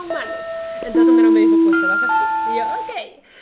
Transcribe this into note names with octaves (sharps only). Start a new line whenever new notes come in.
E5
E4
F6
A5